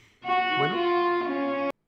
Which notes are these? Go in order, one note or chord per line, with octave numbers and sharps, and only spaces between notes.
F#4
F4
C#4